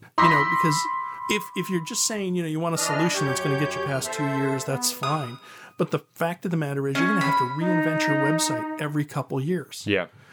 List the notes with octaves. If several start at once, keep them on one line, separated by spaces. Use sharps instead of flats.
B5 C6 D6 E6 A#6 B6
E3 D4 D#5 F6
F#2 G4 C#5 G6
E2 F6
A4 C5 E5
B3
D#6
C#4
B5
D#4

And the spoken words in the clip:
You know, because if if you're just saying you know you want a solution that's going to get you past two years, that's fine. But the fact of the matter is, you're going to have to reinvent your website every couple years Yeah.